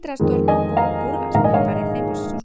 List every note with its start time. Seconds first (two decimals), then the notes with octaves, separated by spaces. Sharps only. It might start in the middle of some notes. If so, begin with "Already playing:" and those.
0.20 F2 D#3 G#3
0.48 D#5 G#5
0.77 F5 A#5
1.34 A#1 G#2 D#3 G#3 F5 A#5
1.44 D#5 G#5
1.53 C#5 F5